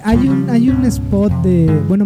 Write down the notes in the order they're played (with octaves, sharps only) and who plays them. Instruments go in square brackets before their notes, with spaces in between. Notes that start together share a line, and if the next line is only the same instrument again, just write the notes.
[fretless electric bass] C#2 A2 F3 G3
C#3 F3 G3
C#2 G#2 B2 C#4
F2 C3
G2 E3 G#3